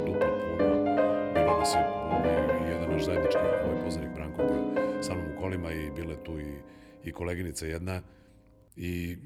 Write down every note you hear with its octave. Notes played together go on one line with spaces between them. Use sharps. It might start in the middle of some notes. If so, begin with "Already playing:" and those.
Already playing: G2 D#3 G#3 B3 B4
B4
C5
G2 D3 G#3 D4 B4 D5
F5
C5 D#5
G#2 D#3 G#3 D5 F5
G#5 C6
F5 G#5
F5 G#5
F2 C3 D#3 B3 F4 F5 G#5
B4 D5
C5
C5
D#3 G3 D4 F4
C5
B4 D5
C5 D#5
B4 D5
C5
F2 D#3 B3
D3 G#3 C4 D#4 B4
C5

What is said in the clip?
dupla puna, bilo nas je ovaj, jedan naš zajednički no. ovaj poznanik Branko je bio sa mnom u kolima i bile tu i, i koleginica jedna i,